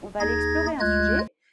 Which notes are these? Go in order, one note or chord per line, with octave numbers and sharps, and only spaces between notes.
D#2 D#4 G#4 G#6 A#6
D2 G#3 F4 D#5 F#6 G#6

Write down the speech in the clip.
on va aller explorer un sujet